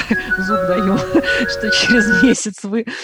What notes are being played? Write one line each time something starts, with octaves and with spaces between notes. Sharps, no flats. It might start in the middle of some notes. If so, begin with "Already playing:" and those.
F#4 G#6
F#4 F#6
C#5 E6
F#4 D#6
C#5
C#5
A#4 F#6
C#5 G#6
G#6
F#4 F#6
A#4 F#6
G#6
F#4
F#6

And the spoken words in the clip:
зуб даем, что через месяц вы